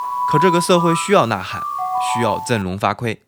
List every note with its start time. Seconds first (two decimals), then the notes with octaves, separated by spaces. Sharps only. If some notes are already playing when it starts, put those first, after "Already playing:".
Already playing: B5 C#6
0.17 B5
0.32 B5
0.62 B5
0.76 D6
0.91 E6
1.50 D6
1.64 C#6
1.78 F#5
1.94 B5
2.08 A5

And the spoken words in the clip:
可这个社会需要呐喊，需要振聋发聩。